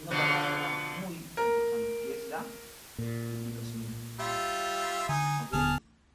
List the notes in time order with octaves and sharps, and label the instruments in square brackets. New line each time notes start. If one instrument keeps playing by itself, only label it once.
[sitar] B2 D3 F3
[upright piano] A#4
[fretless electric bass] A#2
[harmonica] G3 F4 E5
[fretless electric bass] D3 [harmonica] D#4 G#5
[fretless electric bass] D#1 D3 B3 [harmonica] G#4 A5 F6